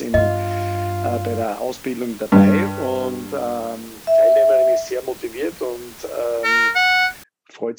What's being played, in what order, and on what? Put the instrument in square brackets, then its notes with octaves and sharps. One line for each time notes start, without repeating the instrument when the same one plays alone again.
[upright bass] G2 B3 [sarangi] F4 [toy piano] D#5
[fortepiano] G2
[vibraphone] E5
[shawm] A#4
F#5